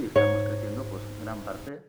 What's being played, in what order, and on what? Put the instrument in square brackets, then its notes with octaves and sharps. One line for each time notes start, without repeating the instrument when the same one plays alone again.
[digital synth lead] G#2 [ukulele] C#5